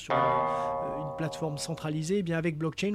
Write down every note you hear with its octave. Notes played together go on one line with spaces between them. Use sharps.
D#2 B2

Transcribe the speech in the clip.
sur une, euh, plateforme centralisée, eh bien avec blockchain,